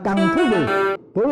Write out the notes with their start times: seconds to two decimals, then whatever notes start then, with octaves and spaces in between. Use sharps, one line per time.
0.16 E4
0.38 F#4
0.51 A3
0.67 G3